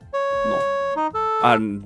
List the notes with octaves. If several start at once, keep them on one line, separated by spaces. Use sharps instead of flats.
C#5
D#4
A4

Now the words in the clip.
nå. Er